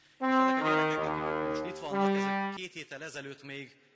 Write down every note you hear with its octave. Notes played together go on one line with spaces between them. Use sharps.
C4
D#3
D#2
G3